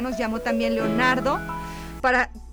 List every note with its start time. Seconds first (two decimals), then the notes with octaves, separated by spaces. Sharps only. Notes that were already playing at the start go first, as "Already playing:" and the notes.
Already playing: C#2 C#3
0.12 E5
0.35 B4
0.49 C#5
0.63 C#5
0.79 C#3 E3 G#3 E4
1.22 E6
1.35 F#6
1.49 B5 E6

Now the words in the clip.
nos llamó también Leonardo para